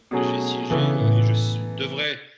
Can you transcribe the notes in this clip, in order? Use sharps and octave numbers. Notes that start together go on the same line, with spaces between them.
B2 F#3 A3 C#4 G#4
C#3 E3 B3 E4 A4
A2